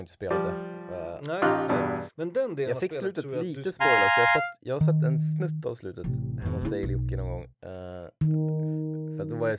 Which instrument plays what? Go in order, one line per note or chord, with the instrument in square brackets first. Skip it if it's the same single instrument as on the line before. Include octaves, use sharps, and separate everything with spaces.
[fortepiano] F3 G3 D5
A1 D#4 F4 G4 F6 F#6
E2 G2 B2
[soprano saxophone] F5 [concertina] G#5 A#5 C6
[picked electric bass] D#3
[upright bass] A1 C3
F2 D#3
A#3 E4
B1
[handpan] D#3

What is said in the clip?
inte spelat det. Eh, Nej, nej. Men den delen jag fick spelet slutet jag lite skulle- spoilat, för jag har, sett, jag har sett en snutt av slutet hemma hos Mm. dig eller Jocke någon gång. F- för då var jag